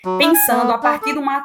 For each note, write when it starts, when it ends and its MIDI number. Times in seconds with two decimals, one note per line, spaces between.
0.05 0.20 54
0.22 0.31 64
0.34 0.47 80
0.50 0.70 59
0.83 0.95 62
1.02 1.14 69